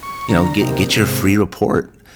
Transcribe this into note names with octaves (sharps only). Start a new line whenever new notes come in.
C#6
D3 A#5
C3 A#3 D#4 G4
G#2 C3